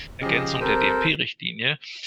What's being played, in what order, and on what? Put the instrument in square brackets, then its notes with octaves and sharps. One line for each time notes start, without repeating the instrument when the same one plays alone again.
[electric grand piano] C#3 F3 [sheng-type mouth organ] G4 G#4 D#5
[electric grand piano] C4 G4 [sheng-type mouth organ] A4 C5 [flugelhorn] A#4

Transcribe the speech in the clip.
Ergänzung der DMP-Richtlinie.